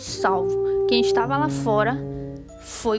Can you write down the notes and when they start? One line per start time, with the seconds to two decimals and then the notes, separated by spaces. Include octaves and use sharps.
0.15 G4
1.23 C#3